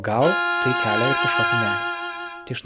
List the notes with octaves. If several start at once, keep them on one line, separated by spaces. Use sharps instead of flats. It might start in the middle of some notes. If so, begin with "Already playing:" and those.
F4 G#5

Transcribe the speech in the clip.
gal tai kelia ir kažkokį nerimą. Tai aš